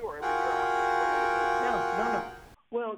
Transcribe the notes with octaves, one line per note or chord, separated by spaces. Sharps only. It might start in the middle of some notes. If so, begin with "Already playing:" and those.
F4 F#4 G#4 A#4 F#5 G5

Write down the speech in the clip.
or every year I have to spray them again? No, no, no. Well,